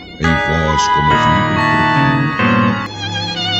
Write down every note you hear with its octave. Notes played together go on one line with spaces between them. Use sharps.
D#4 G#4 D5 F#6 B6
B5
A#2 D#3 A#3 D#4 D#6 G#6 F#7
E4 F#4 A5 C#6 A#6 B6
C#3
G2 A#2 B3 C#4 C5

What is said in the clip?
em voz comovida e profunda.